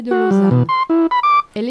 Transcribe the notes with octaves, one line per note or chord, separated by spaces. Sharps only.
F#4
G3
B2
C6
E4
B5
D6